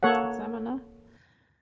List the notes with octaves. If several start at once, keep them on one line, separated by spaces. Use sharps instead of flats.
A#3 A4 C#5 F#5